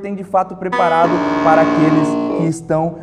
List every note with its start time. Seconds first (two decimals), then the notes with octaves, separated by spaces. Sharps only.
0.73 B3
1.04 A#1 D#2
2.29 G1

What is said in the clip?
tem de fato preparado para aqueles que estão